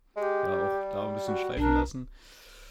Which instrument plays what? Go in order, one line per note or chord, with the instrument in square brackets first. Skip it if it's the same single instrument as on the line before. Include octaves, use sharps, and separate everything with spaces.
[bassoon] G#3 [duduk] G4
[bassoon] G3
[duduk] F#4
[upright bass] B1 [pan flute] D4 [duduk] A#4